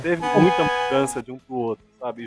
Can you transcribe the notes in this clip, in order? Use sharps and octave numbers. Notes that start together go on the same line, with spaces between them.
B3 G#5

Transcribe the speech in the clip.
teve muita mudança de um pro outro, sabe?